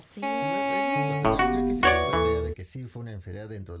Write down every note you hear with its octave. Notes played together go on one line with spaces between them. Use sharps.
C#4
D3
F#1 A2 C#4 D6
B3 F#4 G4 F5
D#2 F#4 B4 C#5 D5 E5 C#6
D#2 E3 A4